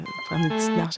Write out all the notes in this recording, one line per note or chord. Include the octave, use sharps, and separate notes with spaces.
C6
G#5
A3